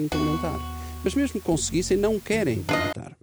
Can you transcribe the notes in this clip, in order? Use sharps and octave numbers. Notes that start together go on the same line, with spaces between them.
D#2 B3 F#4
F1 A#3
F#2 D#3
D4 F4 D#5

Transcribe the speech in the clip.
implementar. Mas mesmo que conseguissem, não querem implementar.